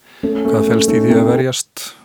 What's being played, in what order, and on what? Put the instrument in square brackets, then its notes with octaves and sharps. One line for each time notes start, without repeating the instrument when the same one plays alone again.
[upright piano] A3 [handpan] C#4
[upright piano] A3
A3
[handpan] C#4
[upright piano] A3 [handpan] D#4
[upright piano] C3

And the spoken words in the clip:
Hvað fælst í því að verjast